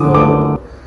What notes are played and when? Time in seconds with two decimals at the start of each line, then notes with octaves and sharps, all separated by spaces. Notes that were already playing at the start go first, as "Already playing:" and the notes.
Already playing: D3 F3 D6 D#6
0.14 A3 D6